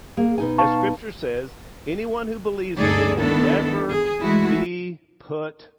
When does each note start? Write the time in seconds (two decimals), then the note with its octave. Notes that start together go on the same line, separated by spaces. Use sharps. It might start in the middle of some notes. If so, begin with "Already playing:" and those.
0.17 A#3 G#4
0.38 B2 D#4 G#5
0.58 F5 A5 C#6
2.77 D2 G2 D#4 G#4 A4 D5
3.17 D#3 B3 D4 E4 A4
3.89 G#4
4.22 E3 G#3 A3 E4 F#4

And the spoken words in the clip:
As scripture says, anyone who believes in him will never be put